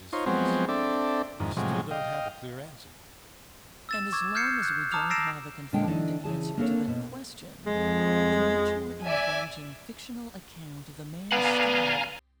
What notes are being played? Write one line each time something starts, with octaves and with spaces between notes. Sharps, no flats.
D#4 F4 C5 C#5
F3 F#3 G#3 B3 C4 C5
C4 D4 A4 D5 E5
F2 G#2 D#3
A2 C3 F3 F#3 G#3
D#5 F5 G5
E6 A6 E7
C#6 D6 E6 G#6
F6 G6 G#6 C7 C#7
F#6 G6
A5 A#5 D6 D#6 F6 F7
E6 A6 A#6 C7 D7 E7
A#2 D3 G#3 D4 G5 A5
D3 E3 D4 D#4
C#3 E3 G#4 A5
A#3 C4 D4 A4 A#4 C#5
B2
F2 G#3
D5 E5 G#5
B3 D5 F5 F#5 G#5 A#5